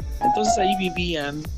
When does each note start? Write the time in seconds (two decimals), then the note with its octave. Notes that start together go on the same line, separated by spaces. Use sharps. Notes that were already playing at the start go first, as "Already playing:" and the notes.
0.21 G#5
0.34 F#5
0.46 F5
0.58 F#5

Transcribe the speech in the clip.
Entonces ahí vivían,